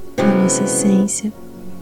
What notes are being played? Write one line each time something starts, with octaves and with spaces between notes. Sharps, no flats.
C3 E3 F#3 G#3 B3 C#4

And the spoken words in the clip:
a nossa essência,